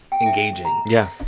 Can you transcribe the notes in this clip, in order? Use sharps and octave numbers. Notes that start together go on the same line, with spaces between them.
G5
E5
A#5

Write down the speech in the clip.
engaging yeah.